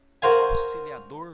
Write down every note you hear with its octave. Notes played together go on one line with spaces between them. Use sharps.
F#4 A#4 C5 F5 G#5